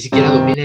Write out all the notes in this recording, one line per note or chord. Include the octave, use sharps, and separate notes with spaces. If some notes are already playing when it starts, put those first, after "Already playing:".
G2 C3 D#3 C4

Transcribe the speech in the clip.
siquiera domina